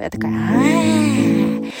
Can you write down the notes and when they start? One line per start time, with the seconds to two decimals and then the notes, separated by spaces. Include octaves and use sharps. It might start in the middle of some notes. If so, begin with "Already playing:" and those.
0.15 A2
0.48 E3 A3 C#4
0.82 A2
1.16 E3 A3 C#4